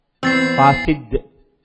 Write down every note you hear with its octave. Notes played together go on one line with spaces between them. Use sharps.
E2 C4 E6 A6 C7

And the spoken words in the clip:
fasid